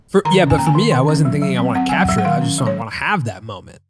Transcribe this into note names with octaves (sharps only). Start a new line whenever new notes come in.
D#3 A#5
C#4
G#5
A#3 A#5
G#5
D#3
D#3
C#4
F#3
F#3
C4
C4 F#5
F#3 G#5
F#5
F#3
F#5
D#3 F5
C#4
F#3
C#5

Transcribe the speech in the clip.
For yeah, but for me, I wasn't thinking I want to capture it. I just want to have that moment.